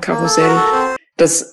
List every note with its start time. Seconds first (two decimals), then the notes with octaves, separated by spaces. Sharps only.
0.09 A#3
0.24 A4
0.40 F#4 A5
0.48 A#4
0.56 A4
0.65 A#4
0.72 C4 C5